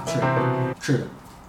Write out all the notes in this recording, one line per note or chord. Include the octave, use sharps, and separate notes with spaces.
E3 E4
C3 C4
B2 B3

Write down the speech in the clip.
是是的，